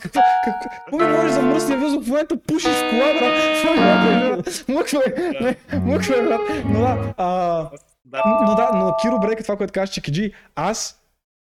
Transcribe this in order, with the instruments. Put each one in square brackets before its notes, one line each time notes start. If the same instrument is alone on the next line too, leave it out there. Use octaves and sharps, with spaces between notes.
[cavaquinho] A#4 F#5 G#5
[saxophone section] D3 A3 F4 [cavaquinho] E5
[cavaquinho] A#4
[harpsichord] B3 [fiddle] D#4
[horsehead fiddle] D#5
[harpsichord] F#2 [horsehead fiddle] A#3 F5
[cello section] F#2
G#4
E2 G#2 A#3 C#4
[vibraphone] E5 A5 D6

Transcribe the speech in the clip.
какво, какво, какво ми говориш за мръсния въздух, в момента пушиш в кола, брат, какво ми говориш, брат, мъквай, мъквай, брат, но да, а, но да, но Киро Брейка, това, което казваш, че Киджи, аз